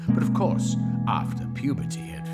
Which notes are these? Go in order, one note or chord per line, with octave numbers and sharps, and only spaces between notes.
B2 G#3 A#3 C4